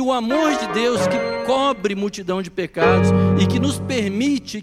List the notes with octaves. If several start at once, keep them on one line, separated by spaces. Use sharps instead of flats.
D#4 F4 D#5
G4 A4 F#5
G#4 F5
G#2 D3 F#3 C#5
A#3 C#5 C7
G1 G2 F#3 G#4 A#4 D5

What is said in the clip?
o amor de Deus que cobre multidão de pecados e que nos permite,